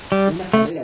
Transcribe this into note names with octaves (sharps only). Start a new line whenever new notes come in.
G3
A3